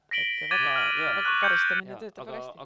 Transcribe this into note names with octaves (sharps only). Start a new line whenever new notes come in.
A#6 B6 D7 F#7 G7
D6 F#6 G#6 A6 D#7
F6 F#7
C#6 D6 F#6
G6 C#7 F#7